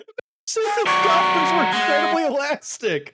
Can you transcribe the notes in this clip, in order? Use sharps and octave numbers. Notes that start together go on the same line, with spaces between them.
G#5
F#3 D5 C#6
G#3 F#5